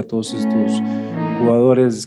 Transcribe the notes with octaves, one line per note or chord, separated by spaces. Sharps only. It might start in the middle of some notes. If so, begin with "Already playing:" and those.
A2 A3 B3 C#4
E3 A3 A#3 D#4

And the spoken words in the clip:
a todos estos jugadores